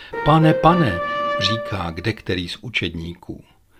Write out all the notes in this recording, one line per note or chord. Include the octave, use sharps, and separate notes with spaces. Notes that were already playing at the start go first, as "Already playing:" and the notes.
A#4
C5
D5
D5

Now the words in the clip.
Pane, pane, říká kde který z učedníků.